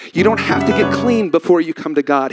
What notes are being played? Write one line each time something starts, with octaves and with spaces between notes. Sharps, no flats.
F#2 C#3 G3 D4
F#2 C#3 G3 D4 F#5
E5
B4
F#2 C#3 G3 D4 C#5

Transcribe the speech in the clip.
You don't have to get clean before you come to God.